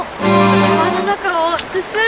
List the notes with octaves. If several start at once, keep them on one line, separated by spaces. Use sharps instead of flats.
A2 G3 D4 F4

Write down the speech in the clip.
川の中を進ん